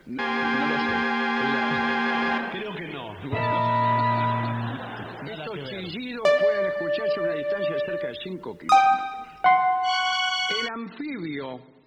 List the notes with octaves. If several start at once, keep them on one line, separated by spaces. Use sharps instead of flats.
A#3 G4 C5 G#5
A#2 A#4 D#5 E5 A5 B5
D5
G5 D#6
F#5 C6
C#6 F#6